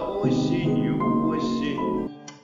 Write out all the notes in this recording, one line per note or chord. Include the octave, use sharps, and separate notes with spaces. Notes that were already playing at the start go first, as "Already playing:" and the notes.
Already playing: B5
C3 D#3 G#3 B3
C3 D#3 G#3 B3
C#3 F#3 A#3 D#4 C6
C#3 F#3 A#3 D#4
F#3 A3 C4 D#4 B5